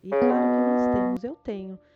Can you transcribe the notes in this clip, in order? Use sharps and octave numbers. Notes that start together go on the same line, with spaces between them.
C#3
B3
B2